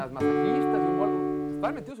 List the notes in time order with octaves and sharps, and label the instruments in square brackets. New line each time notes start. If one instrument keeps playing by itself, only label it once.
[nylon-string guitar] D3 [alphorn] F#4